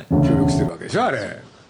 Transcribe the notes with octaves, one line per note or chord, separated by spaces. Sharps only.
E1 D2 C#3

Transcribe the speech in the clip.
協力してるわけでしょ、はい、あれ。